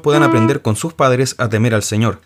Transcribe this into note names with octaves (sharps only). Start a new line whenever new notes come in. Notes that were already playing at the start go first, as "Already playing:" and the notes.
E4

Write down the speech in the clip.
puedan aprender con sus padres a temer al Señor.